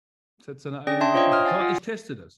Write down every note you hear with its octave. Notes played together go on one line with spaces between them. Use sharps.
C#4 G#4 D5 G5 D#6 A#6
D4 E5 G5 A5 C6
F4 C5 C#5 D#5 F5 G5
D#5 D#6 F6
F5 G#5 A6 C7
F4 F#5